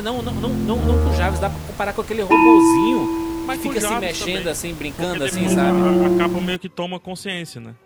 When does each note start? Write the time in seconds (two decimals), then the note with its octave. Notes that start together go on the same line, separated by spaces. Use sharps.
0.14 F1
0.73 D#2
2.31 E4 A5 B5 D#7
5.31 A2 F#3 F4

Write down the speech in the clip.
Não, não, não, não, não com Javes, dá pra comparar com aquele robozinho Mas fica se mexendo também. assim, brincando assim, sabe? A, a capa meio que toma consciência, né?